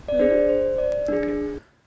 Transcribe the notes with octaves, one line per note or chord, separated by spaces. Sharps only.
D5
D4 G#4 C5
C5
D5
D4 G#4